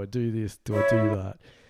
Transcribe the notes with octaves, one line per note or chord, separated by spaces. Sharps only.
E4 C#5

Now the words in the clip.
I do this? Do I do that?